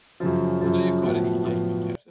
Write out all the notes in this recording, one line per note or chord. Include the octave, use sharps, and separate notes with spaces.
F#2 C#3 F3
F#2 C#3 F3
A2 F3 B3 F#4
A2 F3 B3 F#4